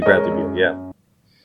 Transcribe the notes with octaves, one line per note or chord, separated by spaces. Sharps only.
D#5
G#3 A#4 C#5
F#2
F#2